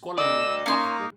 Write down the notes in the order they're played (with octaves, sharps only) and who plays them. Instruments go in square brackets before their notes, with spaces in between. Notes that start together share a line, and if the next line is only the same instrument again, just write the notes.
[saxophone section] D2 D#5 [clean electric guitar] D5 [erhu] E6
[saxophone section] A#3 [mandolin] C#4 C6 [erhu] D#4